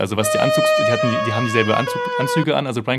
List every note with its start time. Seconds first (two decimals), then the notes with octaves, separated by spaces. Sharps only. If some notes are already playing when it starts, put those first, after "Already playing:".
0.22 D#5
1.04 C#5
1.87 B4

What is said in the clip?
Also was die Anzugs, die hatten, die, die haben dieselbe Anzug, Anzüge an, also Brian